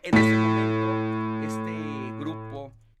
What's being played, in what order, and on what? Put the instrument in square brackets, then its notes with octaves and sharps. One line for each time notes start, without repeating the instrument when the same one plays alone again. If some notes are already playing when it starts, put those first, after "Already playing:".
[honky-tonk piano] A2 B6